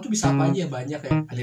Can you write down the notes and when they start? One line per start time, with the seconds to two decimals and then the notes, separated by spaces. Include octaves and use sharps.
0.24 C#3
1.11 D#3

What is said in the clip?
tuh bisa apa aja ya banyak ya. Ada